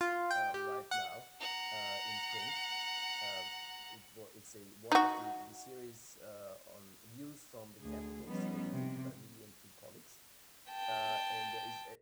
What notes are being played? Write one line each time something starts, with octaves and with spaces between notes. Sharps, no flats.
F4
G5
G4
F#5
F#5 A#5
D#4 F#4
D2 G#4
F3 G3 B3 C#4 D#4
C3
G5 A5